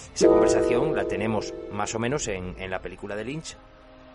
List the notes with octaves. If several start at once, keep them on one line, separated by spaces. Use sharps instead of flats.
E4 F4 G4 A4 B4 D#5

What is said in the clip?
Esa conversación la tenemos más o menos en, la película de Lynch,